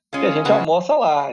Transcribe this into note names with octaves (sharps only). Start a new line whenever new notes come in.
G#3 C#4 F4 G#4
C#3 G#3 B3 F#4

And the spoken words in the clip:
que a gente almoça lá.